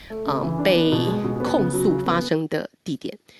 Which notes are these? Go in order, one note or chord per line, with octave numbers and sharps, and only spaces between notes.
A3
C#3
E3
D4
B3
B2
G#3
B2
B3
C#3
F#3
C#3
B3